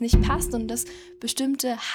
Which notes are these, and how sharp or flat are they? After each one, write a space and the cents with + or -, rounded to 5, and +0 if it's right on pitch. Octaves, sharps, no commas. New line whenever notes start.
F4 +35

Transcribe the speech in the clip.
nicht passt und dass bestimmte